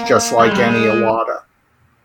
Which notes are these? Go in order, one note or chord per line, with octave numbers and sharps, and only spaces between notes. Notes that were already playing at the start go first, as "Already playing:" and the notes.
Already playing: A#3
G#3
G3
G#3